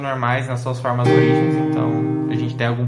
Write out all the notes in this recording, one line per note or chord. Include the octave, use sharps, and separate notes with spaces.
C3 D#3 G4